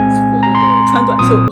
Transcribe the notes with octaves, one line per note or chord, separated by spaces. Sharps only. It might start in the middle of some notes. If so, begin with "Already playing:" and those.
Already playing: C2 A#2 G#3 C4 G#5
A#5
C6
A#1 A#2 F#3 C4 D#6